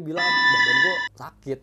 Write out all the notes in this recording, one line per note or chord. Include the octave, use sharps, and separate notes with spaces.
B5 A6